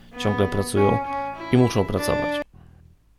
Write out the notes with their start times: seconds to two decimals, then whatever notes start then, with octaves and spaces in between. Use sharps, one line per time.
0.13 B3
0.75 C#4
1.06 C#4
1.36 E4
1.97 D4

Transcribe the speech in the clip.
ciągle pracują i muszą pracować.